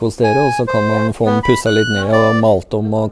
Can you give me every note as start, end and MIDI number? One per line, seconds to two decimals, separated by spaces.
0.24 0.59 80
0.67 1.07 72
1.26 1.39 59
1.43 1.60 83
1.66 2.01 90
2.13 2.40 74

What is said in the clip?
hos dere, og så kan man få den pussa litt ned og malt om og